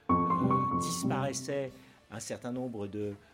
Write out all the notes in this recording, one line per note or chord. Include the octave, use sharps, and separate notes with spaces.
F2 C#6
C6
C3 G3
C#6
F2 C#6
C3 G3